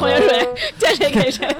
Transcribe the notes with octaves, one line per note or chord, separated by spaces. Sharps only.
B3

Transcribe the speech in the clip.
矿泉水，见谁给谁。